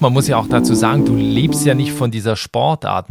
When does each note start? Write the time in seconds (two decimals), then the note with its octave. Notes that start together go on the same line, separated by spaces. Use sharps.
0.16 F1
0.50 B1
0.69 A2
0.98 A1
1.34 C2
1.49 D3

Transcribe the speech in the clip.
Man muss ja auch dazu sagen, du lebst ja nicht von dieser Sportart.